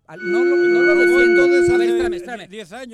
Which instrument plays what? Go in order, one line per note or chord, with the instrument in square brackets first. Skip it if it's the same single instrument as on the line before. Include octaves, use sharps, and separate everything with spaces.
[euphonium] F4 [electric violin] F#6 C#7